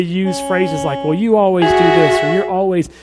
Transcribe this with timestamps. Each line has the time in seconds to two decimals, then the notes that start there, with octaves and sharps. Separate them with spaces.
0.24 C#4
1.62 F#4 G#4 E5